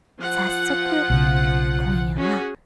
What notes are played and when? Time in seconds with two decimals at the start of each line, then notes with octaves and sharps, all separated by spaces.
0.19 F3 F#5
1.10 B1 C#3
2.16 C#4 F#4 G#4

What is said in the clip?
早速今夜は